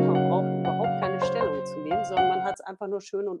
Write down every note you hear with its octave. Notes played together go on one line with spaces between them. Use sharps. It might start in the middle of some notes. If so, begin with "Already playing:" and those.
Already playing: C#3 F#3 A#3 D#4 F#4 F5
F#5
F#5
F5
C#5
C5
C5
F5
F#5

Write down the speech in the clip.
Man braucht überhaupt keine Stellung zu nehmen, sondern man hat es einfach nur schön und